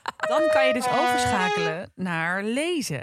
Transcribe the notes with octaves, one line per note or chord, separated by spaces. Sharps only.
D#5
B3
G#4